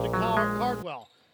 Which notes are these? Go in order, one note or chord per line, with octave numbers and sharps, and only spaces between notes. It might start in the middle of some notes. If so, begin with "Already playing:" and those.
Already playing: A#1 A#2
F#3
G#3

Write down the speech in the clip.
to Car- Cardwell.